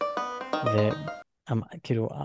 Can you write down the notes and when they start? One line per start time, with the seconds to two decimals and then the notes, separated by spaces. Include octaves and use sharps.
0.01 D5
0.17 B3
0.41 C4
0.53 D#3
0.66 D#5
0.78 G#3
0.91 D#4
1.08 F5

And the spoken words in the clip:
וכאילו,